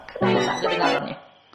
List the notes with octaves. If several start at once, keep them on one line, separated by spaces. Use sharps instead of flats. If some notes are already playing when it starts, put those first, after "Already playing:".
B2 G3 F#4
C#3 B3 D4 B5 A#6
B6
A4 D#5 G5
C#4 E4 F#4 B4 F5 A5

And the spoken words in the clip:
Kan enak kedengarannya.